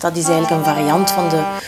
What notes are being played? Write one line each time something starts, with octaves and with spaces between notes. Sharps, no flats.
C#4 G5
A3
G5
G3
G5
F5
G5
G3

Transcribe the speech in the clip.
Dat is eigenlijk een variant van de